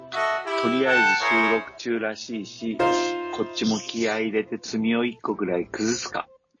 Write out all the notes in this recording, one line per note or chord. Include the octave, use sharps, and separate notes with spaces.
F#4 A4 D#5 E5
E4 G4
A4 F#5 G5 A5
E4 G#4 A#4 C5 C#5
D#4 F4 C5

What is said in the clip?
とりあえず収録中らしいし、こっちも気合い入れて積みを一個ぐらい崩すか、